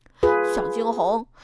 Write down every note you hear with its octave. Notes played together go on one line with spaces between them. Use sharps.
F4 G#4 B4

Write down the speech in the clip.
小惊鸿，